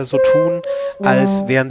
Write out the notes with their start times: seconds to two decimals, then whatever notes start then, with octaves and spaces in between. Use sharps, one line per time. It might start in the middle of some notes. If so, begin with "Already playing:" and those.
0.13 C5
0.65 C#5
1.01 G3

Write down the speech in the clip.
äh, so tun, als wären